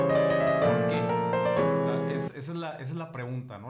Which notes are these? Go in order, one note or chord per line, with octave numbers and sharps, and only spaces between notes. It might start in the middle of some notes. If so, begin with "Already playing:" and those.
Already playing: C#3 E3 G3 C5 C#5
D#5
D5
D#5
E5
D#5
A#2 F3 A3 D5
A4
A#4
C5
D5
C3 E3 G#3 C#5